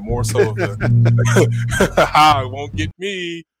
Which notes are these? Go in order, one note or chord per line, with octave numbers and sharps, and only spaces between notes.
D#2 A2
A#2 F#3
F1 B3
G#2
F#2 E3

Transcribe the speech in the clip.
More so of the it won't get me,